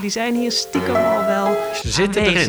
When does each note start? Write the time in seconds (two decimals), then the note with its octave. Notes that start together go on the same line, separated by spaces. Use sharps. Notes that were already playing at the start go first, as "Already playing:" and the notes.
0.74 F#2
0.95 E5
1.46 G#4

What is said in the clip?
die zijn hier stiekem al wel Ze zitten aanwezig.